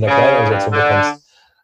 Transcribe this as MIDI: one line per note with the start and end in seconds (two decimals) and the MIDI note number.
0.07 0.48 49
0.51 0.65 43
0.72 1.07 50